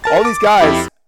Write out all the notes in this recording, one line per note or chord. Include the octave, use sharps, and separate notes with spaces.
A#4 A5 A6
D6
F2 E4 G4 B5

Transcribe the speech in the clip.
All these guys